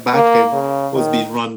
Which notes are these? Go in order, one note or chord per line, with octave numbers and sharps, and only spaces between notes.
A#3
C#3
D#3